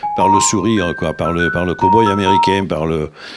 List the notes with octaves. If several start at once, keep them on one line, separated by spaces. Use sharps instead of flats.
G#5
A#5
C6
G6
E6
F#6
A#5
E6
A#5